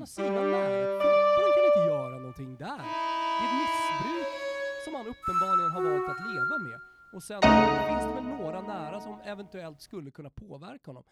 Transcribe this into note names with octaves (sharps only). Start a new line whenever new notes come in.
G3
D5
D#4 E4
C#5
E6
F#4
F6
C#2 A3 D#4 D#5 F#5 A#5